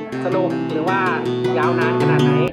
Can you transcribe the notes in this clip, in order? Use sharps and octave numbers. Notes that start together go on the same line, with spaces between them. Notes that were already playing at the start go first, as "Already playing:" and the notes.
Already playing: A3 A4
C3
E3
C3
A3
B2 A#4
A3
B2
F#3 B4
B2
A3
D3 B4
B3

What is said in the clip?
สนุกหรือว่ายาวนานขนาดไหน